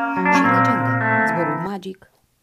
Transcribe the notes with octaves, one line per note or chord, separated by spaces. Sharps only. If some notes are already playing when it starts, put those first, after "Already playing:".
Already playing: A#3 C#4
F#3
D4
C#4
A#2 A#3 C4
A#2
A3
E3